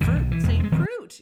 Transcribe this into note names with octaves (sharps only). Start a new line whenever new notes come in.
G#1 E2 D3
B1
E3
E1 E2 G#3
C3 G#3
D#1 D#3 F3 C4